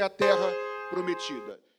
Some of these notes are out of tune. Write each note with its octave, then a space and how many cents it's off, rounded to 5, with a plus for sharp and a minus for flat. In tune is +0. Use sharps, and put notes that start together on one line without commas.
G#4 +0 C5 +0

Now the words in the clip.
a terra prometida.